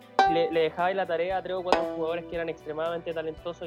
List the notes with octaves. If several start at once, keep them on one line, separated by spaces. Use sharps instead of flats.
G4
E3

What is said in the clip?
le, le dejaba ahí la tarea a tres o cuatro jugadores que eran extremadamente talentosos